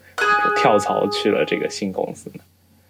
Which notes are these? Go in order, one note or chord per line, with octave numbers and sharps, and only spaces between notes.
G#4 F#6